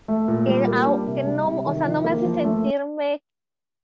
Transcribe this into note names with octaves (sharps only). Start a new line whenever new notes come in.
A3
A#2
G3
A#3
D4
C3
G3
C3
D#3
F3
A#3
F3
A3